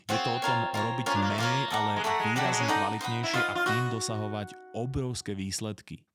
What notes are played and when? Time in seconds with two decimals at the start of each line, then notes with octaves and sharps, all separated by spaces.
0.09 C4 F4 G#4 C#5 F#5
0.42 F4 A#4 C#5
0.74 F4 A#4 C#5
1.06 C#4 F4 A#4 C#5
1.15 D4
1.22 A#3
1.30 A3
1.38 A#3 F4 A#4 C#5
1.70 A4 D5 F#5 A#5
1.96 G#3
2.04 A3 A4 D5 F#5 A#5
2.20 G#3
2.35 G3 A4 D5 F#5 A#5
2.44 F#3
2.52 G#3
2.60 C#4
2.68 D#4 A4 D5 F#5 A#5
3.01 C5 D#5 F#5 B5
3.23 E4
3.33 F4 C5 D#5 F#5 B5
3.55 F4
3.66 F#4 C5 D#5 F#5 B5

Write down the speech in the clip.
Je to o tom robiť menej, ale výrazne kvalitnejšie a tým dosahovať obrovské výsledky.